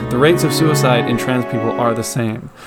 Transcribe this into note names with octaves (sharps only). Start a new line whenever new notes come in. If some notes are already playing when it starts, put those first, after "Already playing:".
Already playing: C#2 B2 A3 D#4
C#3 G#3 D#4 F#4 A4
G#3 C#4 F#4 C#5 E5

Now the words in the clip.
The rates of suicide in trans people are the same.